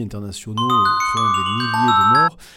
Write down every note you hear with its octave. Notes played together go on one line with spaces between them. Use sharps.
C6
D#6
F#6
C#7
D6
F7
F#7
G6
A5
E6
E6
G#6